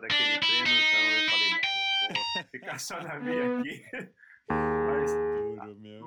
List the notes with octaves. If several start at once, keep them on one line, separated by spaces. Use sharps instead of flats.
D4
E4
D#4
E4
G5
A#5
B3
D#2 G#4